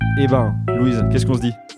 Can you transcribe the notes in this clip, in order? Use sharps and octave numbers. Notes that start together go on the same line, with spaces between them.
A1 G5
A1
F#3 E5
A1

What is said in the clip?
Eh ben, Louise, qu'est-ce qu'on se dit?